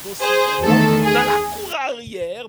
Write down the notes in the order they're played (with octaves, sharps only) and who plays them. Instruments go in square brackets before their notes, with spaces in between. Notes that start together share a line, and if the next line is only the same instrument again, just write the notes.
[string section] G#4 C5
E2 D#3 A3 A4
G#4